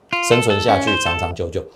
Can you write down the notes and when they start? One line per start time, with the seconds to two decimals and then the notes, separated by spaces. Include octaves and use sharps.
0.13 F4
0.32 A4
0.50 A4
0.69 C#4
0.87 C5
1.06 A4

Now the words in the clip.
生存下去，长长久久。